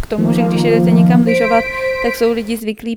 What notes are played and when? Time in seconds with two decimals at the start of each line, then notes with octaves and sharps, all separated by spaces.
0.18 D#3 F3 A#3
1.26 C5 B6 D7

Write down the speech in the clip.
k tomu, že když jdete někam lyžovat, tak jsou lidi zvyklí